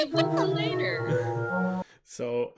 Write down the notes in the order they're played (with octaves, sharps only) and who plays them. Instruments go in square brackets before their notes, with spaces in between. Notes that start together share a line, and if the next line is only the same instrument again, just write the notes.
[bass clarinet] C#3 [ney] E4
[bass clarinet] D#3
[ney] E4
[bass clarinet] C#3
[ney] E4
E4
[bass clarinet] B2 [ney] F#4
[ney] A#4
[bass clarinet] A#2
[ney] B4
[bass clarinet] A#2
[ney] A#4
[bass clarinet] F#3